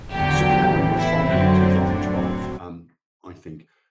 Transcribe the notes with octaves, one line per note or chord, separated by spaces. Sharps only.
E2 D3 F#3 G4
A2 E3
E4
F#2 D3 F#3 C4
A2 F#3 D4
C4